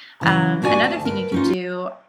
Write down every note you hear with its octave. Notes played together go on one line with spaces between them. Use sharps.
C#3 E3
A#3 D4 F#4 D5 G#5
D2 A5
A#4 B4
C#4 D#4 F4